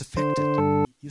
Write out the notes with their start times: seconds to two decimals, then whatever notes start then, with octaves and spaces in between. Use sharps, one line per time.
0.17 D3 C5
0.37 D3
0.58 G2 A4